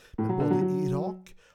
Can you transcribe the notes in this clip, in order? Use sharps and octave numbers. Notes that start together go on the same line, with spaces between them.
A2
F#3
D3
F#3
F#3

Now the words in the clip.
men både i Irak